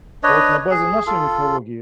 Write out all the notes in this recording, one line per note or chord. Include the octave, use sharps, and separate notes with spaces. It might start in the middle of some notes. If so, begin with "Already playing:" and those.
D4 B4 C#5 D#5
G#4
F4 A4